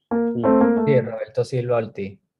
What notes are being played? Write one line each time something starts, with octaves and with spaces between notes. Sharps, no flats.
A#3
A3 C4
A#3
A3